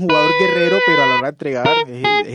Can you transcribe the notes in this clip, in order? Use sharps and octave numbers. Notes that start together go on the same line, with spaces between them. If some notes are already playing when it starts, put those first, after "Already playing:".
B4
A#4
G#4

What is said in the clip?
jugador guerrero, pero a la hora de entregar es, es